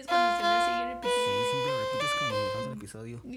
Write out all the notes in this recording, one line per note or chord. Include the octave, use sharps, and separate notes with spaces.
F4
F4
B4
C5
D5
C5